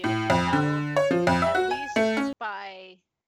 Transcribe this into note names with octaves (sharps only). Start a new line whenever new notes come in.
A2
F2
D3
C#5
F3
F2
E5
F#4
G#5
A3
C#4